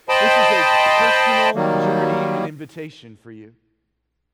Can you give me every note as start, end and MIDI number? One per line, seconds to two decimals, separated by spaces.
0.09 1.50 72
0.09 1.50 75
0.09 1.50 79
0.09 1.50 81
0.09 1.50 83
1.55 2.45 51
1.55 2.45 54
1.55 2.45 55
1.55 2.45 58